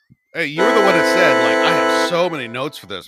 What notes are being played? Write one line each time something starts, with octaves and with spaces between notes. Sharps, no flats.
C4 E4 A4 B4 F#6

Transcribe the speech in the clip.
Hey, you were the one that said like I have so many notes for this.